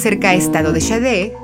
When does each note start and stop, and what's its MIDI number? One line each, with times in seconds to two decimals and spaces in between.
0.08 0.29 26
0.31 0.63 51
0.64 0.78 52
0.80 0.97 33